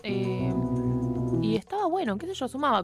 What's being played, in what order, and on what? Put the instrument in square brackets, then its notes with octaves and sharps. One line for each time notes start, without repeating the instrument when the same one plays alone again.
[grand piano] B2
B3
C2
B3
B2
C2
F4
B2
E3